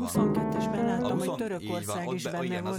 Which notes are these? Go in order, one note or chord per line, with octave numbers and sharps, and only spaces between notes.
D2 C3 D#3 F#3 G#3
A3
A3
A#3
B3
C4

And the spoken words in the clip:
De a 22-esben láttam, 20, hogy Törökország van, is benne igen, volt.